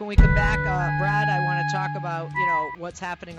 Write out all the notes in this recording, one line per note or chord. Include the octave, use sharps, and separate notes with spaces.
D3 B4
G#5
B5